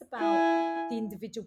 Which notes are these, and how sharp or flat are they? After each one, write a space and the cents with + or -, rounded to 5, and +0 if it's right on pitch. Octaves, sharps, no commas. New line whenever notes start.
E4 +15 G#5 +0